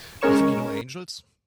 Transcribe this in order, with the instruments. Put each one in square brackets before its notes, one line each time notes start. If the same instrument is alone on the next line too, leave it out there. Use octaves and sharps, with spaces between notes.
[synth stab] G#3 C#4 A#4 C#5 C#6 E7